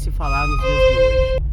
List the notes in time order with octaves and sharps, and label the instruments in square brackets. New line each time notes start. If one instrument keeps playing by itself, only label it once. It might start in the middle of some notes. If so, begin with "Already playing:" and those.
[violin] D#6
C5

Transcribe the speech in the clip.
se falar nos dias de hoje.